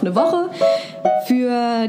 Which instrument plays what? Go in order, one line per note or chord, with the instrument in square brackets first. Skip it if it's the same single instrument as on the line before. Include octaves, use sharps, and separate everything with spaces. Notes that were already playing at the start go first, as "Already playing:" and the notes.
[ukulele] C#5 E5
C#5 E5
D#5 F#5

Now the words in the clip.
eine Woche. Für